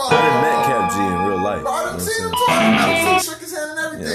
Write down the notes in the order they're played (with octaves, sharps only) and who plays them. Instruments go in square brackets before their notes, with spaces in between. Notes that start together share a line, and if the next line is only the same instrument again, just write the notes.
[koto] A#3 B4 [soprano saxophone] G#5 [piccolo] D6
[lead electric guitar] B5
E2
A2
C#2
E4
F#4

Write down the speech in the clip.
I no met. Kap G in real life. Bro, I You done know seen him I'm too. I done met him too. Shook his hand and everything.